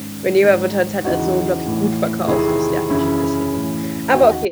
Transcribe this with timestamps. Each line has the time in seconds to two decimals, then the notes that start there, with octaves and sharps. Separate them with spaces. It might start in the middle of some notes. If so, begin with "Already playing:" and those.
Already playing: G#2 D#3 C#4
0.43 G#2 D#3
1.04 E2 C#3 E3 D#4 F#4
1.66 A2 E3
2.28 E2 C3 D#3 E4 G#4
2.90 F#2 C#3 E3 C#4 E4
3.52 A2 E3
4.13 E2 D#3 D#4 F#4